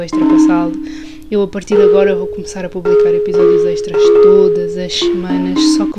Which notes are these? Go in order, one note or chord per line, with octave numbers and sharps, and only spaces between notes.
D#4
C#4
D#4
G#4
A#4
G#4
G#4
F4
G#4
F4
G#4
F4
C#4
D#4